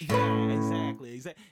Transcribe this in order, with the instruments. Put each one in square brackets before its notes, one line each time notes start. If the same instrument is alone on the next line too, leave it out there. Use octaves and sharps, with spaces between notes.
[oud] A2 C#4 B4